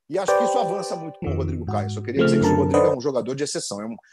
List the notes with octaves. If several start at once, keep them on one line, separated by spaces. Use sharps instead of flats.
G4 B4 C5 D5 G5
F2 D#3 F3
G#2 F#4
C#3 F3 A3 C4 F6
F#2 D3 A#4 A5
A4 B4 C5 D5 D#5 F#5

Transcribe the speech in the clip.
E acho que isso avança muito com o Rodrigo Caio. Só queria dizer isso. O Rodrigo é um jogador de exceção, é um,